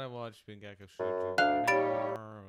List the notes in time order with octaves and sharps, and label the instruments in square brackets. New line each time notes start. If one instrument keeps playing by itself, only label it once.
[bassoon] F#2
[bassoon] D2 [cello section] D4 [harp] F5 [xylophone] F#6
[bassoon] G3 [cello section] D#4 G4 C#5 [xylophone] B5 A6 D7